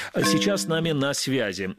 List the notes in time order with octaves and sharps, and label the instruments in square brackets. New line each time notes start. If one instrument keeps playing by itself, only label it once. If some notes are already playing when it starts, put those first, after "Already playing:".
[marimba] G3 D#4 B4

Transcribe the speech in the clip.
Сейчас с нами на связи.